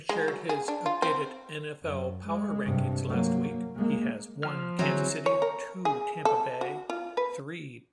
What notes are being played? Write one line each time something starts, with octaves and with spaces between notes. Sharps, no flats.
G#3
F#3
G#4
D4
F4
C4
F#2
G#3
G2 C3
F#3 A#3
G#3 A#3
F3 F6
D3 F#3 C4 E4 G#4
C#5
A#4
G#4
A4
F#4
F4
B4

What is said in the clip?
shared his updated NFL power rankings last week. He has one Kansas City, two Tampa Bay, three